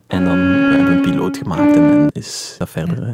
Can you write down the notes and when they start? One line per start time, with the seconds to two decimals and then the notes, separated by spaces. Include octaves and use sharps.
0.14 C#4
1.55 D4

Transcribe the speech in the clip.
En dan hebben we een piloot gemaakt en, en is dat verder ja.